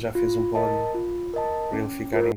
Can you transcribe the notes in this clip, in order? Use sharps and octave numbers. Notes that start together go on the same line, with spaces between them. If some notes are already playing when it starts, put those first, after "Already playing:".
F4
A#4 D#5 A5
F4
A#4 D#5 A5
C#4
F4 A#4